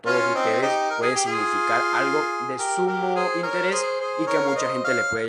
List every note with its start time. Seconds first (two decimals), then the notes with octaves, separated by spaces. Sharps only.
0.06 C#4 F4
0.35 C4 D#4
0.62 D#4 G4
0.90 A#4
1.02 G#4
1.15 G4
1.26 F4 G#4
2.59 G4 A#4
2.87 G4 A#4
3.16 G#4 C5
3.43 A#4 C#5
3.71 G#4 C5
4.00 G#4 C5
4.27 A#4 C#5
4.47 F5
4.55 C5 D#5
4.84 C#5 F5